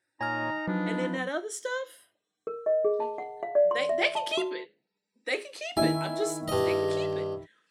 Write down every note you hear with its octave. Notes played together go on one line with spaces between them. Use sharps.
A#2 D#4 C#5 D#5 G#5 A#5 F6
F3 F#3 D4 B4
A#4
D#5
G#4
A5
F#5
F5
D5
C6
E5
A5
F#4
D#3 E4 G#5
G2 D#5